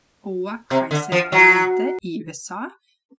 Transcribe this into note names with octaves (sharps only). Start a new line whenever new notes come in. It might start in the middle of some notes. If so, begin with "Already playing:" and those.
C3
D3
F3
F#3